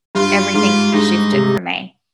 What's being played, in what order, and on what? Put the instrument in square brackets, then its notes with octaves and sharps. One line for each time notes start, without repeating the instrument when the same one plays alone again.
[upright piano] G2 [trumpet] F4
[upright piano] G#2 [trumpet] F4
[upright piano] G#2 [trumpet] D#4
[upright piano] C3